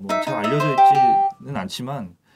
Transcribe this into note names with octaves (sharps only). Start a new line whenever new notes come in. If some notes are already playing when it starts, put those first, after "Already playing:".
D#4 E5
D#4
D#5 E5
C5
G4
G4